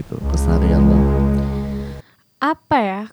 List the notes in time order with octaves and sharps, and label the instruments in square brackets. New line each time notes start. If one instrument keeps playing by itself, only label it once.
[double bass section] C#2 G#3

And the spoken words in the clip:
gitu keseharian lo Apa ya?